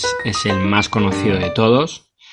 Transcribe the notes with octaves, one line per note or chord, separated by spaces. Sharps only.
B4
A#6
D#6
C5
D#4
D7
A#4
G2
C#2
D5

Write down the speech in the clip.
es, el más conocido de todos.